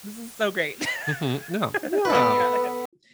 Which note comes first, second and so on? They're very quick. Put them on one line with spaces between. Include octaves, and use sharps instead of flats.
B4 A4 B3